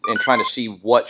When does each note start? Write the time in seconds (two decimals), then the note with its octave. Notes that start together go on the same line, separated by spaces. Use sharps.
0.04 D6
0.16 F#6
0.27 C6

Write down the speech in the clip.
and trying to see what